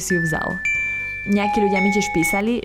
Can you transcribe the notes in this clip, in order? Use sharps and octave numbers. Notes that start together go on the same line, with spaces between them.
A6
D7
G#5
C#7
C#7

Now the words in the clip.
si ju vzal. Nejakí ľudia mi tiež písali,